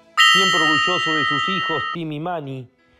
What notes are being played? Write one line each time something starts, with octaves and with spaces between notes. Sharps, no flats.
D#6 E6 A#6 B6 F7 G7